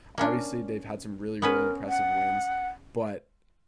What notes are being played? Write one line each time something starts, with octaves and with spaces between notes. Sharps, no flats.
A#3 C#4 D4
B3 C#4 A#4 B4
F#5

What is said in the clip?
Obviously, they've had some really, really impressive wins, but